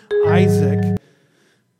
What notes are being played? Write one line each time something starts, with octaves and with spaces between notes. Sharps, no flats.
G#4
G#2 D#3 F#3
F#3